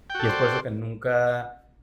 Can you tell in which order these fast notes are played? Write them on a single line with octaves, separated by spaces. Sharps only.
G5 F#4 A4 D5 C5